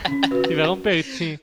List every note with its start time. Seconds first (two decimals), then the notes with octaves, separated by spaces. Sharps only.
0.08 C#4
0.31 F#4 B4